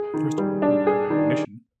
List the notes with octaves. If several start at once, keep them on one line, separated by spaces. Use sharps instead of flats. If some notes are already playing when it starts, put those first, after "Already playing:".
Already playing: G#4
D#3
G3
D4
G#4
D#3